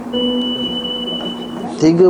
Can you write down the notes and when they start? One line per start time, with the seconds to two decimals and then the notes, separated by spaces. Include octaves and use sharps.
0.13 B3 F#7